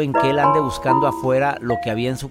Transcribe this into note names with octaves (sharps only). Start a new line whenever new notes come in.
E4 B4 D5 E5 D6
A#4 C#5 G#5 B5 C6
E4 F4 G4 B5 D#6
F5